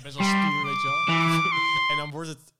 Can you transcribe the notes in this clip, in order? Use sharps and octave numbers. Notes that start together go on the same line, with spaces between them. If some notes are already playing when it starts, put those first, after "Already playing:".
G3 C6
D6
E3
C6